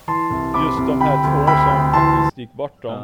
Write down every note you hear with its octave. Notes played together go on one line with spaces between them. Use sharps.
E3 A5 C6
C2
C3 B5 D6
C2
D3 G5 B5
D2
D2 G5 B5
D2
E3 A5 C6